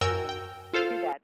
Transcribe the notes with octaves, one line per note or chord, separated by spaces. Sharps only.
F#2 F#4 A#4 G5 G#5 E6
G5
F4 A4 C5 F5